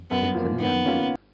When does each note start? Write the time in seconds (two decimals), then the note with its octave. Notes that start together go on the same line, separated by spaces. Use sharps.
0.11 F#2 B3
0.35 F3 A#3
0.60 D#3 B3
0.84 A#3 C#4 F4 A#4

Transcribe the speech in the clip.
เป็นสัญญาณบุ